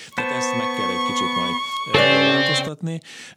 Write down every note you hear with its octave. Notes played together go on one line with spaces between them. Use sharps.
B3 C5 A5 C#6
C#3 C4 C#4 G4 A4 B4 D5